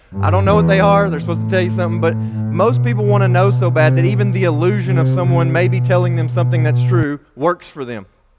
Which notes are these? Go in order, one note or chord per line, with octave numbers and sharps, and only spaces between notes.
G2
E2
A2
A2
B2
B2
C3
B2
C3
C3
B2
B2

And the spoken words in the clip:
I don't know what they are. They're supposed to tell you something, but most people want to know so bad that even the illusion of someone maybe telling them something that's true works for them.